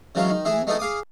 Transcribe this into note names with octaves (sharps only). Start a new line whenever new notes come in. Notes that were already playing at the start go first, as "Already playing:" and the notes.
C#3 E3 F#3 G#3 F4 C#5
D#3
E3 E4 G#4 E5
G#3 A3 B3 D#4 E4 A4
G#4 F5 D6 D#6